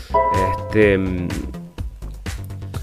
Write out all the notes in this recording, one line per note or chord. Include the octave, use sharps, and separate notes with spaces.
C5 E5 B5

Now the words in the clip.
Este